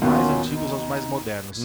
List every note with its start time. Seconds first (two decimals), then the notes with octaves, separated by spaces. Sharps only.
0.02 D#2 B2 F#3 B3 C#4 F4
0.54 D#4